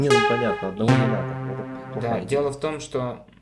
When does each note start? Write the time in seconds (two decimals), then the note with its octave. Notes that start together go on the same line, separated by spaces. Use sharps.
0.10 G#4
0.88 C3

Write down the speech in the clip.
Не, ну понятно, одного и, не надо. Это да, идея. дело в том, что,